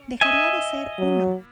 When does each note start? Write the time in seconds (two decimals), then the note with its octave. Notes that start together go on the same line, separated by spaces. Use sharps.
0.21 D#5 E5 G#5
0.99 F#3